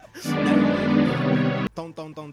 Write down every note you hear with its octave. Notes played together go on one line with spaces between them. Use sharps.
F#2 D#3 G#3 B3 D4 D5
C3 D#3 G3 B3 C#5